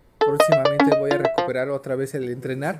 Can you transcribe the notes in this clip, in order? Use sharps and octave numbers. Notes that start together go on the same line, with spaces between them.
A4
D#5
E5
D5
C#4
D#5
F4
E5
F3